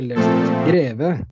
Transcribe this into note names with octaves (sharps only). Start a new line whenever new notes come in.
A#2 F3 A3 C4 A4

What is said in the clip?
eller det vil si egentlig Greve,